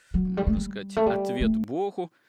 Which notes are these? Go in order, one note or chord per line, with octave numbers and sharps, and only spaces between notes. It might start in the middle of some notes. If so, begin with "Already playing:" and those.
F#3
G3
A3
G3
A3
G3
A3